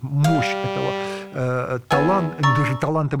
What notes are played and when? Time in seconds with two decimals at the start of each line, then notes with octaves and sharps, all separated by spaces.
0.24 G3 F5
1.91 E2 B3 G#5 E6
2.43 D4 A#5 C#6 E6 A6